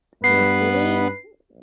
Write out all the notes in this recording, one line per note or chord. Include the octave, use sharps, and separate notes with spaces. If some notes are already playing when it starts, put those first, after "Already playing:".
G2 B3 B4 C7